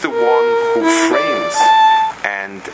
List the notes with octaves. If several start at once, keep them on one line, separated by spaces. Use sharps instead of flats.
A#4
E4
D5
A5